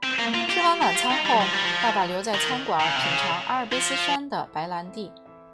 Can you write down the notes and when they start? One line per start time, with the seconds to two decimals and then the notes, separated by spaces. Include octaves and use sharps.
0.03 C4
0.19 A#3
0.34 F4
0.50 G4
0.82 G4
0.95 F4
1.11 D#4
1.26 G3
1.41 F3
1.54 G3
1.65 F3
2.34 D#3
2.80 D#3
2.88 C#3
2.96 C3
3.04 C#3
3.72 F3